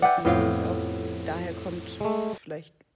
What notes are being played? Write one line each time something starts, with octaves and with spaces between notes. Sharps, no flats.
B4 D5 E5 F#5 G5
F2 A2 B3 F4 G4 F5
G#3 A3